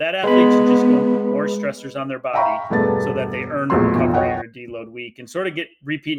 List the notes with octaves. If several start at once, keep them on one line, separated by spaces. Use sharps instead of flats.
G#3 B3 B4 B5
E5 F5 G5 A#5 B5 C#6
E1 G2 A3 B3 B4 A6
A#1 E2 A2 F#3 C6
B1 F2
C#5 D#5 F#5 G5